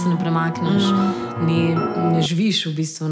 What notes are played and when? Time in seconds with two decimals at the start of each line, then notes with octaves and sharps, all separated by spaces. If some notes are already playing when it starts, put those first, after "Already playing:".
Already playing: A#2 B5
0.14 B3
0.34 B3
0.54 A#2 B5
0.75 A#2
0.84 D#6
0.95 B3 E6
1.15 A#2
1.36 A#2
1.56 A#2
1.76 G#3 E6
1.97 B3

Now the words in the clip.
se ne mm. premakneš, mm. ni, ne živiš v bistvu.